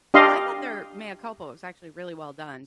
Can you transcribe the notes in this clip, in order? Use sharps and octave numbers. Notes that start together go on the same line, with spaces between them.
D4 G4 D#5 F5 C6